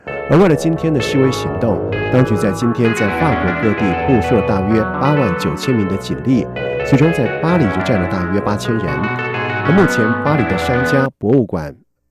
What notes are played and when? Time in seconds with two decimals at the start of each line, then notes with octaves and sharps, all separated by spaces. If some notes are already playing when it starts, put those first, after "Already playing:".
0.07 C#2 A4
0.30 E3
0.54 C#2
0.77 A3
1.00 G#1 A4
1.23 C#3
1.46 F#2
1.69 G#1
1.92 G#1 G#4
2.16 E3
2.39 E3
2.62 A3
2.85 G#3 G#4
2.97 F#4
3.08 E2 E4
3.20 D4
3.32 G#3 C#4
3.48 D4
3.55 G#3
3.63 E4
3.77 E2 G#4
3.93 A4
4.01 E2
4.09 A4
4.24 B2 B4
4.47 E2
4.71 F#3
4.94 D3
5.05 B4
5.16 F#3 A4
5.40 A3
5.63 G#3 A4
5.86 B1
6.10 G#3
6.33 B1
6.56 C#2 B4
6.79 C#2 A4
7.03 C#2 G#4
7.25 C#2 F#4
7.49 F#2 E4
7.64 C#4
7.72 F#2
7.80 D4
7.95 G#3 E4
8.18 G#3
8.41 B1
8.65 G#3
8.88 B2 F#4
9.04 F#4
9.11 B2
9.19 A4
9.34 G#2 G#4
9.50 F#4
9.57 F#3
9.65 C#4
9.80 G#2 B3
10.03 A3
10.26 E2 D4
10.39 E4
10.50 E2 D4
10.62 D4
10.73 G#3 B3